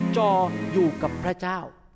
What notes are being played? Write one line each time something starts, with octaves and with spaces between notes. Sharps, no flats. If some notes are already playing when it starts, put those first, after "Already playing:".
Already playing: C#3 F3 G#3 C4
A2 F3 G#3 C4 D#4
E2 B2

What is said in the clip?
จ่ออยู่กับพระเจ้า